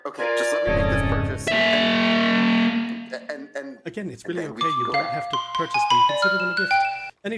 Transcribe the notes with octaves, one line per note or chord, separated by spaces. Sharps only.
F4 A#4 D5 G#5
D1 F2 G#2 C#3 C#4 A4 D#5
A#3 E5
D6
F5
C6
C6
G#5
B5
D5
F6
E7
F#6
G5
E7